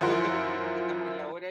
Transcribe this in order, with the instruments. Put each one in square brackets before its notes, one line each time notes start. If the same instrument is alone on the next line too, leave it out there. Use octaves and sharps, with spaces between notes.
[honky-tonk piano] F#2 F3 E4 A#4 F#5 C6